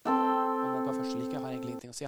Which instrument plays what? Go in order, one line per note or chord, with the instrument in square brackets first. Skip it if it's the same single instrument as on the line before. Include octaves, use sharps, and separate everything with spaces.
[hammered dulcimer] C4 A4 G5